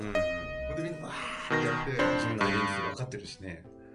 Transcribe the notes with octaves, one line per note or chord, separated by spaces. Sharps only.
D#5
B2 D#3 A#6
F2 D4 C5
G2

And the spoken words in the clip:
うんうん、でみんなわーってやって。自分のアイデンティティ分かってるしね。